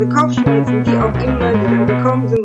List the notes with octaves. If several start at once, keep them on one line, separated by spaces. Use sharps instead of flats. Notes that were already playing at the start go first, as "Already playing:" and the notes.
Already playing: B2 B3
B3
C#3 C#4
B2 B3
A#2 A#3
C#2 C#3
B1 B2
C#2 C#3
F2 F3
G#2 G#3
A#2 A#3
B2 B3